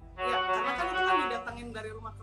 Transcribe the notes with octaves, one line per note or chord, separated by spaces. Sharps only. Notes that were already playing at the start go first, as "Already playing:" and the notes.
F#3
F#4
F#3
B3
F#3
F#4
F#3